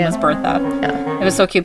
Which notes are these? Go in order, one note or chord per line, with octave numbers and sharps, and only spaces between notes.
A3 C4
G#3
E3 C#4
D#3
D3
D#3
A2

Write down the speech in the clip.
yeah. was Bertha. Yeah. It was so cute.